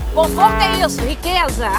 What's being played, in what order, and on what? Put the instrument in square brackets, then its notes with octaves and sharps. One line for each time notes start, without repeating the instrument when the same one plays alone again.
[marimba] F#3 C#4 G#4 B4
[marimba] C#3 [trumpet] A3
[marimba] F#3 C#4 G#4 B4
C#3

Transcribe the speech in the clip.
Conforto é isso, riqueza.